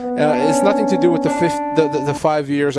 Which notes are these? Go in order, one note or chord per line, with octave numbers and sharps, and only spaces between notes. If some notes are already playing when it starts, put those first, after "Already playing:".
Already playing: B3
D4
C#4
D4